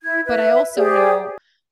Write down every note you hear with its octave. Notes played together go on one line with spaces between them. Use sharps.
E4 G#6
B4 E5
G4 G#4 C5 D5